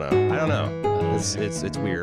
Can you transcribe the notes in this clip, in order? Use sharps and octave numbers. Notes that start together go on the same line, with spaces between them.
G#2 F#4
E3
G#2
E3
G#2 G#4
E3
G#2
E3
D#2
C#3 E3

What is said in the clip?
know. I don't know. I don't it's either. it's it's weird.